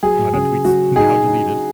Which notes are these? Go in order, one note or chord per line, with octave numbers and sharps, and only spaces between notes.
F#3 G#4
C#3 G#4
F#3 F#4
D#4 G#4
D#4